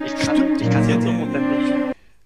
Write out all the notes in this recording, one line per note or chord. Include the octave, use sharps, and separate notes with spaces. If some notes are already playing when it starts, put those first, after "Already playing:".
Already playing: C#4 D#4
A#2 F#3 A#3
C4 D4